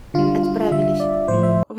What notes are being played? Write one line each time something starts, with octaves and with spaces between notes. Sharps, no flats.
D3 G3 F4
F4
D3 G3 E5
D5
A2 F3 A3 C5
E5